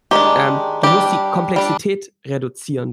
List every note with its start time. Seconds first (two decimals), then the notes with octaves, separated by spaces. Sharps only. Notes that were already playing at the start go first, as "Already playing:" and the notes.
0.11 D#3 G#3 D4 G4
0.83 G3 D4 G4
1.56 G3 D4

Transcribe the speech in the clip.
Ähm, du musst die Komplexität reduzieren.